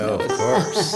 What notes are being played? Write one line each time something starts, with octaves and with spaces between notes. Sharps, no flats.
A#4
G4
A4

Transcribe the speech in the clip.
Oh, That of was course.